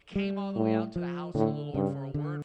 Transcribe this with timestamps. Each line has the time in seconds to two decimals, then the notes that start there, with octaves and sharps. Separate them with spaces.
0.16 G3
0.56 A2
0.96 F3
1.35 A2 D3
1.74 G2 C#3
2.14 D3